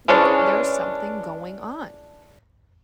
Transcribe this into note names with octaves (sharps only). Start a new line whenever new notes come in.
E3 G#3 C#4 D4